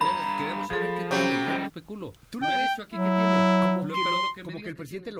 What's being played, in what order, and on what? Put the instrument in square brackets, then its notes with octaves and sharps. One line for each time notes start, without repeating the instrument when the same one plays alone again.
[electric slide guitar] G2 A#5 [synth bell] B5
[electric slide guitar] F3 [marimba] G#4 A4
[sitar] C3 F#3 [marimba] C#4 G6
[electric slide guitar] G3 D#5 G5
[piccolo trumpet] G5
[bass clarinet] F#3 [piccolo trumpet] E4
[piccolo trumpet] C6